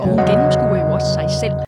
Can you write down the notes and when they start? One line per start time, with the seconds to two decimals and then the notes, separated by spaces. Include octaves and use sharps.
0.04 E2 C#3 F#3
0.18 D#5 F#5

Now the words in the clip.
og hun gennemskuer jo også sig selv.